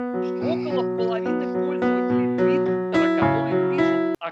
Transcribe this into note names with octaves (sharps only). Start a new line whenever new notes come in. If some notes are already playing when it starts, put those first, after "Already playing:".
Already playing: B3
F#3
B2
F#3
F#3
B3
F#3
B3
B2
F#3
F#3
E4
C#3
F#3
E4